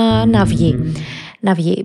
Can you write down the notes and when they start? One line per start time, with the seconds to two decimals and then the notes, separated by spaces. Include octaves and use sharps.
0.11 A2
0.34 A#2
0.45 A2
0.56 A#2
0.68 B2
0.79 D#3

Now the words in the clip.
να βγει να βγει.